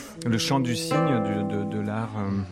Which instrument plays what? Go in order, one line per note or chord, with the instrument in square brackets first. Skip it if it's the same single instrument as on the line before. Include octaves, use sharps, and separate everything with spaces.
[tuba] E3
[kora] C4 D5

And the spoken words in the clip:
le chant du cygne du, de, de l'art,